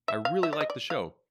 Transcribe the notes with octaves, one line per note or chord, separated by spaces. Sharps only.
E5
F5
E5
D5
D#5
D5
F5